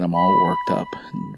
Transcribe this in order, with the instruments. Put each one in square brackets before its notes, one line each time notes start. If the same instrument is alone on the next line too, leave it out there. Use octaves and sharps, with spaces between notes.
[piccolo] B5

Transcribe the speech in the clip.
them all worked up in